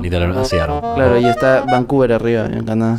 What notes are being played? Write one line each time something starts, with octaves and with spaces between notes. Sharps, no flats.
D2
C3
D5
D3
A#3
G3
F5
D#5
C#4
F#5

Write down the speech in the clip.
Literalmente, Seattle. ajá. Claro, y está Vancouver arriba, en Canadá.